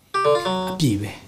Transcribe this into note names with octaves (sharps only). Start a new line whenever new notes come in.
G4
D3
F4
F#3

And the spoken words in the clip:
အပြည့်ပဲ